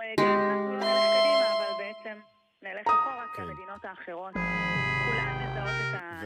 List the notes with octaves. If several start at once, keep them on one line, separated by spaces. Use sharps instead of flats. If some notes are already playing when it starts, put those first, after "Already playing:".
G#3 G4
E5 C6
A#5 D#6
G#1 F3 G#4 B5
C3
G5
A#4